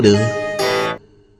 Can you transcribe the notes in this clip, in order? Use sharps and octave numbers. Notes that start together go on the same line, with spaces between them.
G#4 D#5
A1 B2 E3 G4 B4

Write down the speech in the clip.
được.